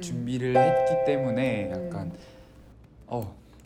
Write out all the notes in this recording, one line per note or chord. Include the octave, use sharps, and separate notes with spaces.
C5 E5 G5